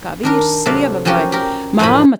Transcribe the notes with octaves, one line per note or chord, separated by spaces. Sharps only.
D#3 D4 A#4
C3 F#3 A3 D5 F5
F3 F#3 C#4 G4 A#4
G4 A#4
F#2 A2 F3 G#4 D#5 B5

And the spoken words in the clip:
kā vīrs, sieva vai māma,